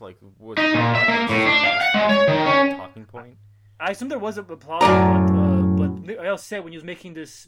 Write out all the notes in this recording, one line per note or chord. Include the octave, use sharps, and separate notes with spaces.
D#4
A#2
E5
A#3
A2
D4
F5
F#5
G#3
C#5
D#3
C#4
F#2 A2 D5 A#5